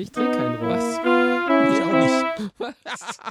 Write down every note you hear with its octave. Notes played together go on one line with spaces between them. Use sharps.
B3 D#4
A#3 E4
B3 F4
C#4 E4
C4 E4